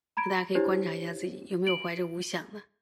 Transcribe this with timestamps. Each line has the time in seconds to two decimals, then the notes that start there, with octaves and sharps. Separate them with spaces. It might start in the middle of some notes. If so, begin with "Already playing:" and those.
0.17 A#5 B5 G#6 D7
0.55 D4 E4 G4 C5 C#5
1.67 D7 F#7